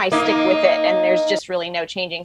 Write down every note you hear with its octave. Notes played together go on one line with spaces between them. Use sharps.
A#3 D#4